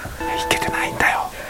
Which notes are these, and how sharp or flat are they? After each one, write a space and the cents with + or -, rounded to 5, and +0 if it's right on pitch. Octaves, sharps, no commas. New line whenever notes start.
E4 +0 B4 +0 A5 +0